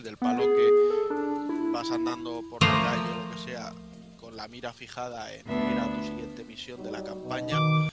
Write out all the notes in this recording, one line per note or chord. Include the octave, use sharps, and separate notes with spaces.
B3
G#4
A4
D4
E4
F3 A3 A#3 F4 C5 A#5
D2 B3 D4 E5
F#3 G3 D#4
B2 D#4
D#3 D6